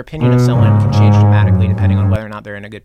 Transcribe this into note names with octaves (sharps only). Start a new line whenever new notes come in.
B2
G#2 C#3
G#2
F#2
G2